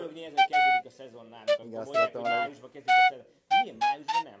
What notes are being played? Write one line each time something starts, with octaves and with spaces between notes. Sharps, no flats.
G5
F#5
D5
E5
F5
F#5
G5
G#5
A5
A#5